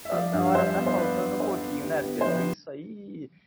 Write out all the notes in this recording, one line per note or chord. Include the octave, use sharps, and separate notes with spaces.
E5
F3 D5 F5
G2
F5
G2 C5 E5
B3
C5
B3 B4 D5
G2
D4 A4 C5
B3
D3 G4 B4
B3
C5
F3 G4 B4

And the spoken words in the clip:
Toda hora tá faltando um pouquinho, né, Pedro? Isso aí